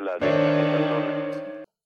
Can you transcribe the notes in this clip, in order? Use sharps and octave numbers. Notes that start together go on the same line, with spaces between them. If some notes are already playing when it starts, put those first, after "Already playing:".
D#3 D4 C5 C#5 E5